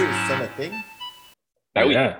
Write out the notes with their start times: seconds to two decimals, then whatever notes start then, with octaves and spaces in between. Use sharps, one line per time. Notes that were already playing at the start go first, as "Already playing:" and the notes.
Already playing: G#2 F#3 C#4 E4
0.15 A5
0.72 A5
1.00 B5